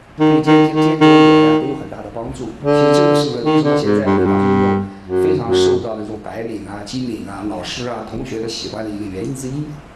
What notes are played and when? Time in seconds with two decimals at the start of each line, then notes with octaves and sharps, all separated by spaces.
0.20 D#3
0.46 D#3
0.74 D#3
1.01 D#3
2.63 D3
3.44 D#3
3.64 D3
3.85 G#2
4.05 G2
4.18 F#2
4.25 G2
5.06 F#2
5.47 F#2